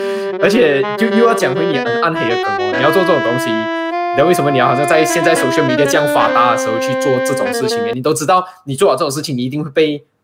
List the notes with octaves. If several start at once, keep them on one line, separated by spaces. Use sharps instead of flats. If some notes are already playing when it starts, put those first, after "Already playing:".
Already playing: G3
F#3
G3
F#3
G3
G#3
G3
G3
G3
F#3
G3
B3
A#3
E4
F#4
G4
F#4
B3 C#4 E4
F4
E4
F4
B3 C#4 E4
D#4
D4
C#4
D4
C#4
C4
B3
A#3
A3
A#3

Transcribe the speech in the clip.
而且就又要讲回你很暗黑的梗哦，你要做这种东西，那为什么你要好像在现在 social media 这样发达的时候去做这种事情？你都知道你做了这种事情，你一定会被